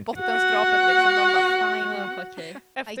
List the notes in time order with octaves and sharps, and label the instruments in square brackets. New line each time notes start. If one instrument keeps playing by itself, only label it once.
[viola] F#4 F#5